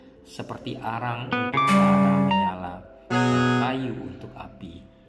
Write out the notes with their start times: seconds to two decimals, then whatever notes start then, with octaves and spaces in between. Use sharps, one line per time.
1.33 B3
1.54 C#3 D6
1.68 G3
2.31 A#5
3.11 B2 F#3 G#4